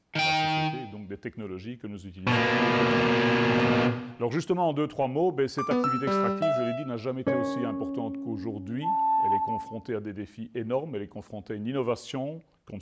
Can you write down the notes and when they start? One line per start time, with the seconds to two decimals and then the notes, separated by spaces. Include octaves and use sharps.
0.15 D#3 G5
2.27 B2 A#3
5.58 D6
5.71 B3
5.84 E6
6.07 G3
6.42 E5
7.27 C#4 C#5
8.83 A5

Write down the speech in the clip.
la société donc des technologies que nous utilisons au quotidien. Alors justement, en deux, trois mots, ben, cette activité extractive, je l'ai dit, n'a jamais été aussi importante qu'aujourd'hui. Elle est confrontée à des défis énormes, elle est confrontée à une innovation qu'on ne